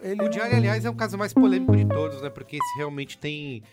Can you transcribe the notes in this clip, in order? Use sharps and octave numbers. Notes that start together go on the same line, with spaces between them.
D5
A#2
C4
G#2
C#5
B5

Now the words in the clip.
Ele o não, Diário, aliás, é um caso mais polêmico de todos, né? Porque esse realmente tem.